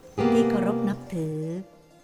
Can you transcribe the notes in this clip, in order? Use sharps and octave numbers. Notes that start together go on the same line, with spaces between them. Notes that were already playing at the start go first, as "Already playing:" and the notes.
C3 A#3 B3 G4 G#4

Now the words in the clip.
ที่เคารพนับถือ